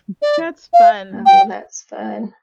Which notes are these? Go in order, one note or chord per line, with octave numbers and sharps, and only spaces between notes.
D5
F5
G5